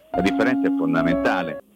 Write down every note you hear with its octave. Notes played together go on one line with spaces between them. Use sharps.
C#4 F5
E5
C#5